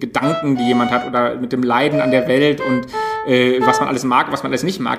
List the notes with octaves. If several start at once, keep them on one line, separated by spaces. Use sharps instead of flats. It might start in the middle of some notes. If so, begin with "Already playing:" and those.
E5
F#5
D#5
C5
A4
A4